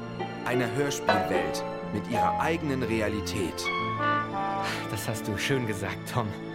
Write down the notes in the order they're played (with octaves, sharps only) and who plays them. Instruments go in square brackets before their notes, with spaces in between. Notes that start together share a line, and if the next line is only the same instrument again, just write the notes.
[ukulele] G4
F#4 F5
[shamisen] F#3 E5
[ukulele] G4 G#4 C#5
D5 D#5 G#5
[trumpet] C#6
D4
G3